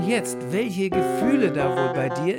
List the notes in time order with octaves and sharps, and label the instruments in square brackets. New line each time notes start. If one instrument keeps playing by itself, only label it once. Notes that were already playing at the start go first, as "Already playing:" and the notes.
Already playing: [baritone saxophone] B2 [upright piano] G4
[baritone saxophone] C3 [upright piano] F#4
[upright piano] D#4
D4
[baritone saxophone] F3 [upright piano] F#4
[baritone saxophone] F3
E3
F3